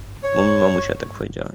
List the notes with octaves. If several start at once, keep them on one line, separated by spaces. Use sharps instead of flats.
C#5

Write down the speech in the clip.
Bo mi mamusia tak powiedziała.